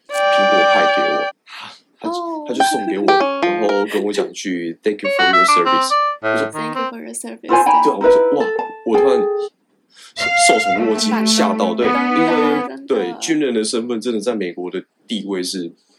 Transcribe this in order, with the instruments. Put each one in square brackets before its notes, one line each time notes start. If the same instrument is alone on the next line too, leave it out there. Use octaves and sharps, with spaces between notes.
[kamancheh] D5 G5
[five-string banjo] G5
G4
C#4
F3
A#4
[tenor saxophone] C#5
F#4
E5
D4
C4
D5
A2
D#3
C4
[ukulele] E4 F4 C5 G#5
D#4 G5 G#5 B5
D#4 E4 B4 E5
A4
A5
G#4 A4 G5
[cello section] F5
A3
B3